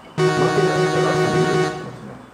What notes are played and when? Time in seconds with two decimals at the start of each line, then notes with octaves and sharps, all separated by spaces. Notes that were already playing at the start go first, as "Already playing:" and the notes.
0.18 D#3 F#4